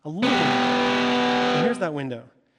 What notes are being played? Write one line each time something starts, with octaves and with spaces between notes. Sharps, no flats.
B3 G4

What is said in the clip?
a little window. And here's that window.